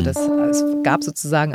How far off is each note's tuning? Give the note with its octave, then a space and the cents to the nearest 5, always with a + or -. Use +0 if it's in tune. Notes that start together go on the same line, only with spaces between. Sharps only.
D4 -5